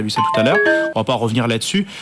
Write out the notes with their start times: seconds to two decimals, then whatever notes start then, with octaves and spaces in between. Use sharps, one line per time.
0.16 A5 C6
0.34 E5
0.52 G#4 G#6
0.66 E4 D#5 G6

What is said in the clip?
vu ça tout à l'heure. On va pas revenir là-dessus.